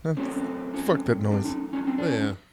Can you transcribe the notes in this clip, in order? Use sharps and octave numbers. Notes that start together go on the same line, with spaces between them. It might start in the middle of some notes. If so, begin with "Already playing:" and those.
F#2 D#3 F#3 A3 C4 C#4
C#4
C4 D4
C#4 D#4
C#4 D#4
C4 D4
D4
C#4